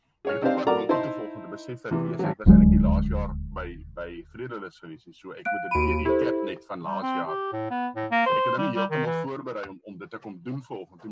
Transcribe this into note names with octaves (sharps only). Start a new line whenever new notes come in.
G#4 C#5 F6
C4 D4 D#4 G4 C5 F5
F#4 A4 A#4 D5 A#5 D6
D#4 E4 C5 D#5 A5 C6
E2 C3 E3
G#1 F#3
D#1 D2 F#3 G#3
F5 F#6 D7
D#2 F#4 B5 D7 D#7
E4 G4 A4 C5
G3
C4
G4
A2
B3
A2
A#3
C5
G3
G3
D#3
E3